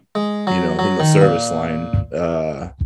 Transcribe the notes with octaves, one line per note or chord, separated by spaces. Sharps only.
G#3
F#3
F#3
D#3
A#2